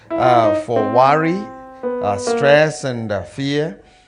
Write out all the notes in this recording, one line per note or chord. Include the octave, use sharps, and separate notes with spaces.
E4
F4
E4
D#4
C4
B3
A#3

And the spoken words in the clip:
uh, for worry, uh, stress, and uh, fear,